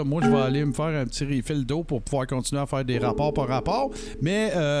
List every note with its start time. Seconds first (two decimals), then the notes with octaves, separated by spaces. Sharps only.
0.22 A#3 G#4
2.93 A3 C4 D#4 E4 G#4 A4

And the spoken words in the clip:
Moi, je vais aller me faire un petit refill d'eau pour pouvoir continuer à faire des rapports par rapport. Mais